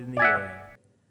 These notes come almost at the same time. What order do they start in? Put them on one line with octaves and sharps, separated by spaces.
D5 G#5 E5 F#5